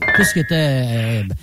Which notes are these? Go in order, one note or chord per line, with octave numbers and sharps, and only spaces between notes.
C7
A6
G#6
A#6